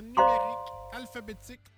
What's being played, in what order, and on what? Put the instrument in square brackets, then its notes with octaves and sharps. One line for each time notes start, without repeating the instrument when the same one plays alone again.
[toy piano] C5 D5 F5 A#5 C6 D6